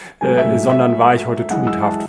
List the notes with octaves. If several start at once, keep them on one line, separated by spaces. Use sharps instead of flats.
G#2 F#3 A3 G#5
E5
E5
F#2 E3 G#3 F#5
E6
A5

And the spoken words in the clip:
äh, mhm. sondern war ich heute tugendhaft.